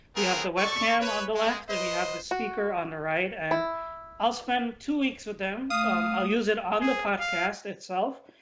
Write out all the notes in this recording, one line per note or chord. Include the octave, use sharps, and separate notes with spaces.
A3 B3 C4 G#4 A#4
A4 D5 C#6
B4 C#5
G#3
B4 C5 D#5
F#4
E4
A3 F5 D#6
G#4
F5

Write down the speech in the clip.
We have the webcam on the left, and we have the speaker on the right. And I'll spend two weeks with them. Um, I'll use it on the podcast itself.